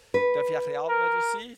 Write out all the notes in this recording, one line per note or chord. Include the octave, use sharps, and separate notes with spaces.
B4
A#4